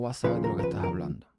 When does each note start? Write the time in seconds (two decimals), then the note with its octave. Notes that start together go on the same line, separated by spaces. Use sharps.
0.24 D#2 C#3 F3 B4
0.44 A#4
0.59 A#4
0.64 B4
0.84 A#4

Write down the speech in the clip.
va a saber de lo que estás hablando,